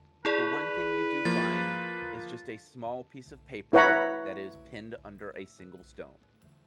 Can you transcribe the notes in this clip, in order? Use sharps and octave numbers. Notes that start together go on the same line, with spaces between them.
E4 G#4 B4 D5
F3 A#3 A6
E4 B4 C#5 F#5 A#5 B5